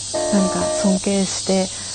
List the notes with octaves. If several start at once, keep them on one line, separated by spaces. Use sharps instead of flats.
A3 D4 F4 D#5
D5
D#5